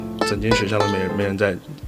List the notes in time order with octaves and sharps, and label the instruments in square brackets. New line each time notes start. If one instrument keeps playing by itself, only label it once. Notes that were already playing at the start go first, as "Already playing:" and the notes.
Already playing: [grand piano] A2 F3 A3
[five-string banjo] A4
[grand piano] G#3 C4 G#4 C5 [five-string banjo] B4
[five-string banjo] A4
[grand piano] G#3 C4 G#4 C5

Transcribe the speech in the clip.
整间学校都没人没人在